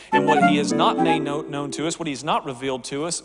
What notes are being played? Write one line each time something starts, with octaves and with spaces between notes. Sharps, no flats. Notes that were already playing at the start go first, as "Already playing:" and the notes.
G#3 C#4 F#4 B4 D5 A5
A5
F#5
F#3 A3 D4 F5
B3 E4 A4 D5
C4 E4 G4 G5
G#5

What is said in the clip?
And what He has not made known to us, what He's not revealed to us,